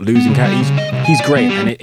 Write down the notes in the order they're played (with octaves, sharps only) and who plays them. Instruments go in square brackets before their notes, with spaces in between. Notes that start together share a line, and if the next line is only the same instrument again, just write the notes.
[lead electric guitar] B3
C#3
G3
C#3
D#5
C2
G#5
D5
B3
G3